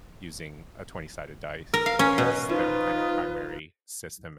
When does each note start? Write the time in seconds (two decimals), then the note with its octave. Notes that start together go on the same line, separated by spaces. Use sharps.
1.74 A#4
1.86 F5
1.99 C#4
2.18 B2
2.49 F3 D#4 F4 B4